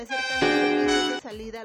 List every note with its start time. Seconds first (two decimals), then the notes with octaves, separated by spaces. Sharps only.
0.11 C5 G5
0.42 D4 F#4 G#4
0.87 E4 F#5